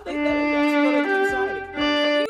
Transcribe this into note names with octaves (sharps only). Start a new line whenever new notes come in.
D4
G4
D4 D5